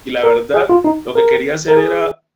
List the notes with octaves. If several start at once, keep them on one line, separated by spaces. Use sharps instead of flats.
A#4
G#4
F4
D#4
A#4
A#4
G#4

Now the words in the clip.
y la verdad, lo que quería hacer era